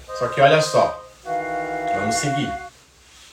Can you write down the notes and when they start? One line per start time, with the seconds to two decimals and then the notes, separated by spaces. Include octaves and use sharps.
0.09 C5 D#5
1.25 D#3 E3 F#4 F5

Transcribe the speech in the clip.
Só que olha só, vamos seguir.